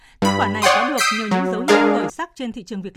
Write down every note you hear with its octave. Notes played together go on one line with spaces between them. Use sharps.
G2 B5
C#5 D5 F#5 G5 C6 D#6
D#6 E6 G6 B6 C7 D7
F#3
G#3 D4 G#4 A#4 F5